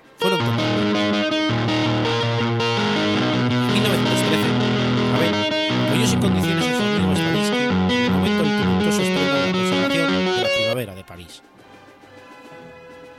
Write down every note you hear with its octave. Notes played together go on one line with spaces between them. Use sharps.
A#4
A#2
D#4
G#3
D#4
D#4
D#4
A#2
D#4
A#2
A#4
A#2
A#2
A#4
G#3
D#4
B2
B2
B2
G#3
B2
D#4
G#3
B2
G#3
B2
G#3
D#4
D#4
D#4
B2
B2
F#2
F#2
E3
B3
G#3
F#2
E3
G#3
B3
F#2
B3
F#2
G#3
G#3
F#2
G#3
F#3
C#4
F#3
F#3
C#4
C#4
F#3
F#4
C#5